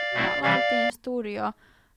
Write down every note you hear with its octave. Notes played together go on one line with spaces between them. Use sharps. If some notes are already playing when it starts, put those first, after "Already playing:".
Already playing: D5 F5
B2 A3 C4 E4
C3 E3 G3 D5 F5